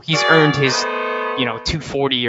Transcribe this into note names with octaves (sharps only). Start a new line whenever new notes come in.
F#4 G#4 A#4 D5
A3 B3 C5 D#5